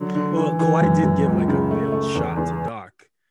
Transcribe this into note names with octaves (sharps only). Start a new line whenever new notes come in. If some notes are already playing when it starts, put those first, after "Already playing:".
Already playing: D3 F#3
D3
E3
E3
F#2
F#2
C#2
C#3
A3
A3
E2
E2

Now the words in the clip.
Well, Kawhi did give like a veiled shot to Doc